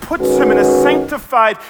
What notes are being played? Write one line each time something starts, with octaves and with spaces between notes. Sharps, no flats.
D#3 G#3 C#4 F#4 B4